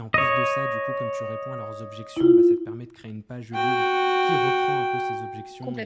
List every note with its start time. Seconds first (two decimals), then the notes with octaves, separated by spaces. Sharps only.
0.14 C#5 D#5
2.17 E4 F4
3.53 F#4 G5